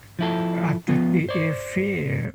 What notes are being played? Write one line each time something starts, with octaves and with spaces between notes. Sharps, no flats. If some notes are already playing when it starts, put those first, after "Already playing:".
F3 E4 A4
F3 B3 F4
C5 D5